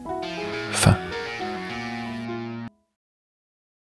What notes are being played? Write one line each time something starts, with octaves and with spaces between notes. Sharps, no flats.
F#4
F3
G#4
G#2
A#2 G#4
G#2
F#2 F#4
F2
F#2 A#4
A#2
G#2 F#4
F#2
A#2
F4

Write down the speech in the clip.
Fin.